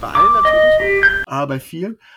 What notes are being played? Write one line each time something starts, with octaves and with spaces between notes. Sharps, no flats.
D6
D#5
G4
G6